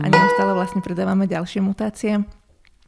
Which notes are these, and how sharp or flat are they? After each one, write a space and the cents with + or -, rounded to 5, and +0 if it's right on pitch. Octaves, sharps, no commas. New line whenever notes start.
B4 -20